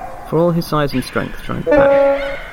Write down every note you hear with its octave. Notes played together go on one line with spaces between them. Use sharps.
E3
D4
C#4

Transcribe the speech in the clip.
for all his size and strength, shrank back.